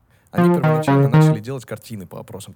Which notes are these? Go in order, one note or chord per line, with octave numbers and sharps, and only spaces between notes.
F3
D#3
C#3
D#3